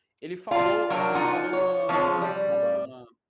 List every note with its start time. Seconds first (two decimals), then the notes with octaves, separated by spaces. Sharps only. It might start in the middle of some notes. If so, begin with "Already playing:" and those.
0.51 F4 D5 F5
0.90 F#3 D4 A#4 G5
1.14 D#4 F4 F#5 G#5
1.53 C#5
1.89 F3 G#3 C4 C#5
2.22 G3